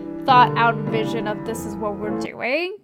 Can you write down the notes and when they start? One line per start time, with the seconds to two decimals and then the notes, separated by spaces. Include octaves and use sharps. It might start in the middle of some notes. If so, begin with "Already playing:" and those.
Already playing: E3 G3 D4
0.28 D3 G3 A#3
0.86 C#3 E3 G3 D4
1.45 F2 E3 A#3
2.03 E3 A3 C#4 F4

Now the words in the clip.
thought out vision of this is what we're doing.